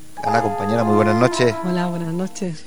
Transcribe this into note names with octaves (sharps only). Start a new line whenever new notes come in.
G#5
G#4 F5 A5
F4
E4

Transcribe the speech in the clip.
Ana, compañera, muy buenas noches. Hola, buenas noches.